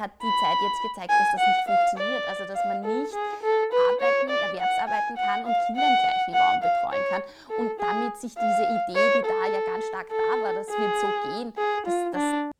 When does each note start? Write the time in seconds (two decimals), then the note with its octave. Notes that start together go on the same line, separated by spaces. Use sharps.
0.22 B5
1.10 G#5
1.39 F#5
1.68 F5
1.98 D5
2.55 F5
2.84 A4
3.13 G#4
3.43 A4
3.72 B4
4.01 C#5
4.29 D5
4.60 F#5
4.88 G#5
5.17 F#5
5.47 F5
5.76 F#5
6.34 F#5
6.63 F5
6.92 C#5
7.50 A4
7.80 G#4
8.38 F5
8.95 C#5
9.25 A4
10.11 A4
10.70 G#4
11.58 G#4
11.86 F4
12.15 D4